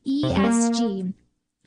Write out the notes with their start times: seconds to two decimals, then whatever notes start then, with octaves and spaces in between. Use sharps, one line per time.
0.23 C3
0.30 F2
0.37 G3
0.44 A#3